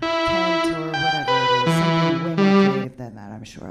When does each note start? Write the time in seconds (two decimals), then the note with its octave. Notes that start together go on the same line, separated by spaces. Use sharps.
0.02 E4
0.94 G5
1.28 B4
1.66 E3
2.38 G3